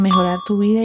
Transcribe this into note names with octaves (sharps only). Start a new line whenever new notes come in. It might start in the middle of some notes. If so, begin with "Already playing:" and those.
C#6 D6